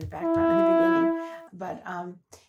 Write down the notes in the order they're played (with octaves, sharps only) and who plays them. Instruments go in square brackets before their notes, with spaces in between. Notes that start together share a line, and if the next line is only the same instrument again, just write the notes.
[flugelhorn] E4